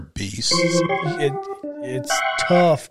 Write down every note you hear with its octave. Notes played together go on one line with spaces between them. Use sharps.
E3 F3 C5 C6 C#6
G4 C#5 C6 C#6
F4 F#5
G4
D4
E5 F#5 G5 C6 C#6 F#6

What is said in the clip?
beasts. it it's tough